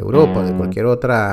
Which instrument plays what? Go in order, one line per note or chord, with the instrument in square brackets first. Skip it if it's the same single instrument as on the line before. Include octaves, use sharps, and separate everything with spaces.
[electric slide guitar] F#2